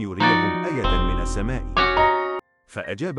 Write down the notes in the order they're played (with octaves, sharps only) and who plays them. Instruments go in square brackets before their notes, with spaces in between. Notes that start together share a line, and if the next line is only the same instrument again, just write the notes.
[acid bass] F3 [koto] D#4 F#4 D5
[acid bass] E1 [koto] C4
[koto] C#4 F#4 C#5 [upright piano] D6
[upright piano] D#5 A#5